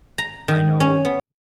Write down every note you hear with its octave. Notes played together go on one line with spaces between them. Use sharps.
A#5
D#3
C#4
B3